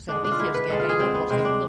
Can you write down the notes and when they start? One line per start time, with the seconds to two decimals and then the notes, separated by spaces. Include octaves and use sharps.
0.08 D3 G#3 D4
0.24 D4
0.31 F4
0.39 D3 G#3 E4
0.54 B4
0.69 D3 G#3 A4
0.80 F4
0.89 G#4
0.99 D3 G#3 C4
1.14 B3
1.30 C3 G#3 C4
1.45 D4